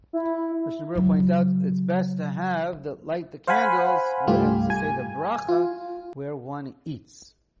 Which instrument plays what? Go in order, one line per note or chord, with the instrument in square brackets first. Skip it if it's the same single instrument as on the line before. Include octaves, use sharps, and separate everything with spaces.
[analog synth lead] E4
[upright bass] C#3 F#3
[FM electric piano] C5 F5 F#5 G#5 B5
C2 G2 A3 F4 G4
G#5
F4